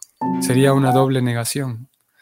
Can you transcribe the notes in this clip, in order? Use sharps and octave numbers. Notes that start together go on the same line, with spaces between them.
C3 F#3 A5
F#5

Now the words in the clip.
Sería una doble negación.